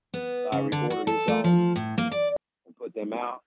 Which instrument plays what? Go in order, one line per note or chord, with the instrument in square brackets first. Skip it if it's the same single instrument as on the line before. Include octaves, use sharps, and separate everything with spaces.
[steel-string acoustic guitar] B3
C#3
D3
F#4
A4
A3
F3
A2
A#3
D5